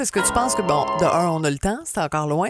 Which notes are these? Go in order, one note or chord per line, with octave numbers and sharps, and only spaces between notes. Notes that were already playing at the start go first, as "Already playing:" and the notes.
C#2 A2 A#4 B4 A#5 C6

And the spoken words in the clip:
Est-ce que tu penses que, bon, de un, on a le temps, c'est encore loin,